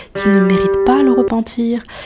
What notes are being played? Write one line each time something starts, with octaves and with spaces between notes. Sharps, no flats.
G3